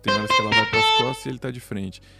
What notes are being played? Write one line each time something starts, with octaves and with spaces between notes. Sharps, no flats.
C5
C5
A#4
A4